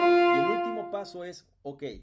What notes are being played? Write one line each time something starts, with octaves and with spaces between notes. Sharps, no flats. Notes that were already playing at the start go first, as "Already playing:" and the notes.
Already playing: F4